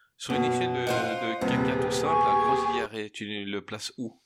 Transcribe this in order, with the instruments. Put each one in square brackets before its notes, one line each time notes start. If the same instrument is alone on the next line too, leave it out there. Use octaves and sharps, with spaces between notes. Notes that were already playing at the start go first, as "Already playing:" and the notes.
[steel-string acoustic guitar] F#2 [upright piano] B2
[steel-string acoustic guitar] F4 C5 D#5 [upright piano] F#5
[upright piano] D#1 C3 [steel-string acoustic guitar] B3 [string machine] G4 G#4
[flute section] G#5 C#6